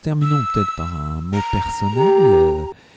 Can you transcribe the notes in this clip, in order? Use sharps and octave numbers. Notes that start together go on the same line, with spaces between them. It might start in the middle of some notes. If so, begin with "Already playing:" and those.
E6
A#5
G4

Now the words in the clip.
Terminons peut-être par un mot personnel.